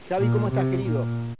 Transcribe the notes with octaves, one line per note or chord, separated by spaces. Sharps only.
A#2
C3
A#2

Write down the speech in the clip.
Javi, ¿cómo estás, querido?